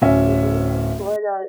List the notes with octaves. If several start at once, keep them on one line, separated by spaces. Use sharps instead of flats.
D1 C#4 E5